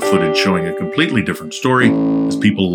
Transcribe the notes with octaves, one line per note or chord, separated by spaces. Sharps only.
D4 G4
A1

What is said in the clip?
footage showing a completely different story as people